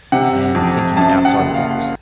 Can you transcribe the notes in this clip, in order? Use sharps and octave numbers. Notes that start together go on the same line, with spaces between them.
C3 F#5
F2
F#2 A5
F#5
F#1
F5